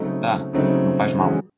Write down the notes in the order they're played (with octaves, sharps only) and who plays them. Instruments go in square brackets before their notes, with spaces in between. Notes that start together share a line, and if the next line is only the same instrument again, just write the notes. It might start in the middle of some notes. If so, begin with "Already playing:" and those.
Already playing: [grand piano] C#3 F#3 A3 C4 D#4
C#3 F#3 A3 C4 D#4
E3 G#3 C#4 F#4